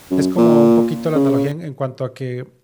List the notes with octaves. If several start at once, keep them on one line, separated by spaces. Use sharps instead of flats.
F#2
A#2
C#3